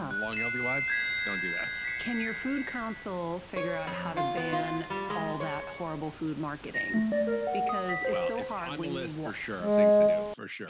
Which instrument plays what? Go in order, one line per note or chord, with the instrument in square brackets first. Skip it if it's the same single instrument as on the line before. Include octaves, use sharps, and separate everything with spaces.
[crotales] F#6
C7 E7
G6 G#6 B6
B6 C#7
[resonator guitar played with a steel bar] C#5
F2
F4
B3
F4
G3
G#3
C#5
[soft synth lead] A#6
A3
D5
A#4
F#5
D#6
B6
C5
[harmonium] G#3